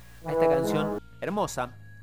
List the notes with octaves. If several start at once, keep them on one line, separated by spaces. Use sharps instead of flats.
E3
G#2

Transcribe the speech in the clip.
a esta canción hermosa,